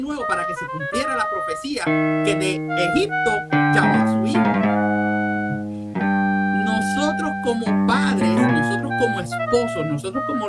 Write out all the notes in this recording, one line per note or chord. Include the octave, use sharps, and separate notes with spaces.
D#5
B4
C5
C#5
D5
D#5
D#3 E5
F5
F#5
D3 G5
G#2
A2
A2 F5
G#2
G2
E5
G#2 F5
F#5
F#2
G2 G5
G2
G2
A2
B2
G5
A#2 G#5
G5
F5
E5
D#5
E5
D#5